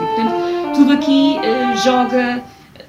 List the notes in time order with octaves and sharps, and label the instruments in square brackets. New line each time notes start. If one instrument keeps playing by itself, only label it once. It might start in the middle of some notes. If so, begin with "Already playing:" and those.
Already playing: [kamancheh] A4
F4
D4
D#4
G4